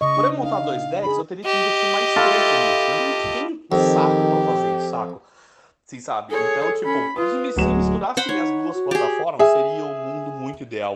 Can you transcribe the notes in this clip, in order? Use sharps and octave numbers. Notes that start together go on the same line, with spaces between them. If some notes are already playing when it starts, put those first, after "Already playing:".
C#3 D#5 C#6
D4
D#4 F5
D#4 G#4 B5
G4 D#5
E4 F4 A4
F2 D#3 G4
G#4 A4 C#5
C#4 B5
F4 B4 D#6
D1 F#3 G#3 E7
C5 F#5 B5
D#4 C#5
F#4
G4 G#4
G#4 E5